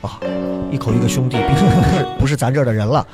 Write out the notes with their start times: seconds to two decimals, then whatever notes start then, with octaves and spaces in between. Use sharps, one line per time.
0.22 F#2 C5 D5
0.88 B2 D3 F#3
1.34 C#2 A#3 E4 F#4 A#4